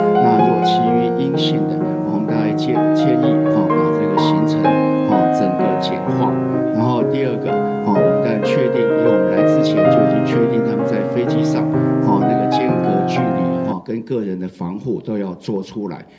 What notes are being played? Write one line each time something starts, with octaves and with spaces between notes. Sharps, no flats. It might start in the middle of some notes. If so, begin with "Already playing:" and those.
Already playing: F3 G#3 F5
F#5
F3 G#5
F#5
A#3
D#3
F#3
D#3
D#4 G#5
F5
D#3 C#5
C#5
A#3 C6
D#3 A#5
C4 G#5
D#4 F#5
F#3 F#5
C3
D#4
C#3
G#3 F5
C#3 D#5
A#3 C5
A#4
D#4
C5
D#3 D#5
D#5
C3 F5
A#3
C#4
D#3
C3
D#4 F#5
G#5
F3
F#5
C4 F5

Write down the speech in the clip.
那如果其余阴性的，我们大概建建议哈，把这个行程哈整个简化。然后第二个哦，我们当然确定，因为我们来之前就已经确定他们在飞机上哦那个间隔距离哈跟个人的防护都要做出来。